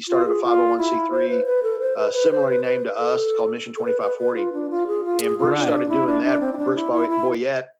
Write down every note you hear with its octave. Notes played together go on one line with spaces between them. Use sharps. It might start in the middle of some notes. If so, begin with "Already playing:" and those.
F4
G#4
F4
E4
C5
B4
B4
A4
C5
B4
B4
C5
B4
B4
A4
A4
B4
B4
B4
F4
D4
F4
G#4
F4
G#4
F4
D4
D4
E4
D4
D4
C4
E4
D4
E4
E4
E4